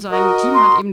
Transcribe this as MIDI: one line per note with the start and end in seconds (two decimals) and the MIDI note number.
0.12 0.78 66
0.12 0.78 70
0.12 0.78 75
0.55 0.77 84